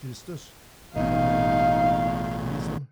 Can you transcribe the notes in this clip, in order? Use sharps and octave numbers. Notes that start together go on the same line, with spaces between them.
A1 B2 D#4 F5